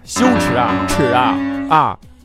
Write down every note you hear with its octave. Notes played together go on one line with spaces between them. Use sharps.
F#2
G2 D4
F2
F#2
F#2
F#2
G2 D4
C#4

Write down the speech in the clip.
羞耻啊！耻啊！啊